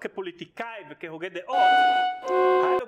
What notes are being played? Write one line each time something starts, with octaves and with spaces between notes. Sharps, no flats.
F#5
F#4 C5